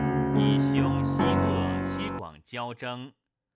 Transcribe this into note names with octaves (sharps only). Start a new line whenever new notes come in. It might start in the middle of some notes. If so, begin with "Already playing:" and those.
Already playing: D2 C#3
C#3 G#3
F#1
F#2 E3 B3